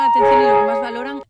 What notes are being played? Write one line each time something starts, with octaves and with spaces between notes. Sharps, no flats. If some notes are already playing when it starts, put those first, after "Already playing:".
Already playing: A#5
G#4 C#5